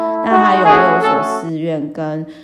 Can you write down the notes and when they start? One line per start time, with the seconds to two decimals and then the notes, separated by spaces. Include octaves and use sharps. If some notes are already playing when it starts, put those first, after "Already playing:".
Already playing: A3 E4
0.28 G#3 D#4 F#4
0.64 A3 C#4 F#4 G#4
1.01 A3 C#4 F#4 A4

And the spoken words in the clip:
那他有六所寺院跟